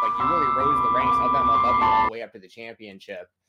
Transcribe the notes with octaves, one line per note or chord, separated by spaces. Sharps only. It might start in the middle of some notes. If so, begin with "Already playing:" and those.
Already playing: B5 D6
C6 E6
B5 D6
B5 D6
D6
C6
B5
A5 C6